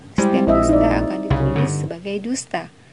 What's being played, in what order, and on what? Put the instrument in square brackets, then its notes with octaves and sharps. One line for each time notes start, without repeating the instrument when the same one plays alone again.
[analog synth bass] G3 [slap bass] G#3 [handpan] E4 G4 C5
[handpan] C4
[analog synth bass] A#1 [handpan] E4 D#5 E5
[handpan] D#4 D5
[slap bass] C2 [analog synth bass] C#3
[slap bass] G2 D3